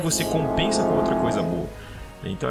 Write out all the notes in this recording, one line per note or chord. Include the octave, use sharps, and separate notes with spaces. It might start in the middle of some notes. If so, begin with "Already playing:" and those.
C2 F2 G#2 F3 G#3 A3